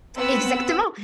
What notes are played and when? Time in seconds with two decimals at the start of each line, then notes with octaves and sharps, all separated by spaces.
0.16 B3 C4 B4 F#5 E6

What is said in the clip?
Exactement,